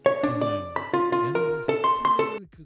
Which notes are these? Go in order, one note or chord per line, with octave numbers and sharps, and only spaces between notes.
C#5
D4
D5
B5
F4
F4
A#4
A4
C6
C6
A4